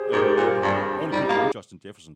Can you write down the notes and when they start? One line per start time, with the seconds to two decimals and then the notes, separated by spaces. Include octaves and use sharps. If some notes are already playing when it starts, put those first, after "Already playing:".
Already playing: G4 G#4 C5
0.12 G#2 G4 A#4
0.37 A#2
0.62 G2
1.12 G3 D#4 G4
1.29 A#3
1.37 G#4